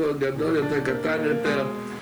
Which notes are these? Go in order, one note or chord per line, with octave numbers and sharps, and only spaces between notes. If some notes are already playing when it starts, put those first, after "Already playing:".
Already playing: B2
A#2 F3
D4
A#3
A#3
A#3
A#3
B2 G#3